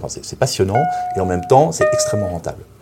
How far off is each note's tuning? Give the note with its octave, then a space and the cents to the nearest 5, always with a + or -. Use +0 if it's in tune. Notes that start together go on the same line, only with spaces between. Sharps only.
F#5 -35
D#5 -25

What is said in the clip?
Enfin, c'est passionnant et en même temps, c'est extrêmement rentable.